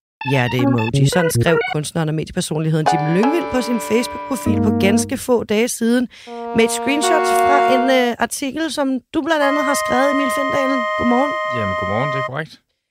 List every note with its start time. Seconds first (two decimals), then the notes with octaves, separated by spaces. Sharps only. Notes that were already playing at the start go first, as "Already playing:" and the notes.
0.21 A5
0.46 A#5
0.59 C#4
0.78 A5
0.94 C#3
1.12 B4
1.35 A#2
1.47 A#4
1.61 F#5
2.86 D4 G#4 F#5 B5 A6
3.23 C#4 A4 G#5 E6
4.46 G2 G#3 A#3 D#4
6.28 A#3
7.03 F#4 F5
9.41 D#5 C6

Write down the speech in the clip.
hjerte-emoji. Sådan skrev kunstneren og mediepersonligheden Jim Lyngvild på sin Facebook-profil på ganske få dage siden med et screenshot fra en øh, artikel, som du blandt andet har skrevet, Emil Findalen. Godmorgen. Jamen, godmorgen, det er korrekt.